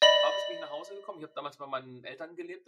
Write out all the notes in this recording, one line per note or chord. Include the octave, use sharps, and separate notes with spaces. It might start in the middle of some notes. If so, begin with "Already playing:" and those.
D5 D#5 B5 F#7